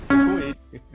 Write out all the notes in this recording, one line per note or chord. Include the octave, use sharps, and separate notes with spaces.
C#4